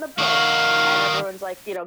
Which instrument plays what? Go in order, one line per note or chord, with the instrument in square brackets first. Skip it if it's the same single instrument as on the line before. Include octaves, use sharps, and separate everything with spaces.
[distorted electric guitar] D#3 F#4 [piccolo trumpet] F5